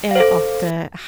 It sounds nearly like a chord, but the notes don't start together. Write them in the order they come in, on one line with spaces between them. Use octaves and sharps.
F5 C5 A4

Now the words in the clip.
er at uh,